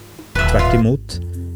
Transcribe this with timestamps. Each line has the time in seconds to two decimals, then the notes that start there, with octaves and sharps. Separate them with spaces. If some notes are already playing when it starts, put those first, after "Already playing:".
0.35 D#1 B4 E5
0.59 F4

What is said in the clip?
Tvert imot,